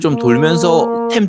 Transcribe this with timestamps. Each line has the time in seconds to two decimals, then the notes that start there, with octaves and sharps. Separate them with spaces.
0.12 A#3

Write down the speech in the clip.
좀 돌면서 템